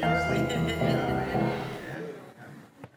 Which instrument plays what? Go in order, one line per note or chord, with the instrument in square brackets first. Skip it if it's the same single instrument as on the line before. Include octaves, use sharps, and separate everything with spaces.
[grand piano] E2 F5
C3 E3 G#3
E2
C3 E3 G#3
C2
C3 E3 G#3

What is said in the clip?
Y'all sleep? yeah. yeah.